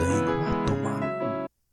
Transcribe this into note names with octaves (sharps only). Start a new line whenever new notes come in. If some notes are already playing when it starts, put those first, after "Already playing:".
Already playing: C#3 B4
E3 B3 E4
E3 G#4
G#3 B3 E4
C#3
G#3 E4
F#3 E5
C#4 E4